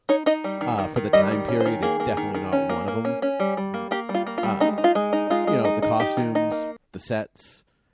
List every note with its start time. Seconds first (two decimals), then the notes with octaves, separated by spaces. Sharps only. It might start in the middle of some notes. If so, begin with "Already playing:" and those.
0.09 D#4 C#5
0.26 D#4 D#5
0.44 G3
0.61 D#3
0.78 D#3
0.96 D#3
1.13 G3 D#5
1.31 D#3
1.48 C#4
1.60 C5
1.66 D#3
1.83 A#3 G#4
2.00 A#3
2.17 D#3
2.35 D#3
2.52 C#4
2.69 A#3
2.88 A#3
3.05 C#4
3.22 C#4
3.40 G3
3.57 G3
3.74 A#3
3.91 A#3 G4
4.09 G3
4.14 F4
4.27 A#3
4.38 F4
4.43 G3
4.60 G#3 D#4
4.78 D#4
4.84 F4
4.95 G#3
5.13 D#4
5.30 G#3 F4
5.47 G#3
5.65 D#4
5.82 D#4
6.00 D#4 G4
6.17 D#3
6.35 D#4
6.51 A#3